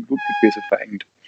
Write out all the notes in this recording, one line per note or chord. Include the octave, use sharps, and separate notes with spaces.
G#5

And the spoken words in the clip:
Blutgefäße verengt.